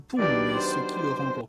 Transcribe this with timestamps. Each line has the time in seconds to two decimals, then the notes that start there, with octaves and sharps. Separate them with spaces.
0.19 D#3 F#3 B3 D4 G4 D5
0.57 C5
0.95 C5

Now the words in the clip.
pont, mais ce qui le rend encore